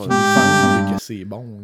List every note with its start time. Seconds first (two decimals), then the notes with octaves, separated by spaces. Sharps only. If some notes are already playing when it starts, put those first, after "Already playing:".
0.10 G#2 G4
0.36 G2
0.63 G2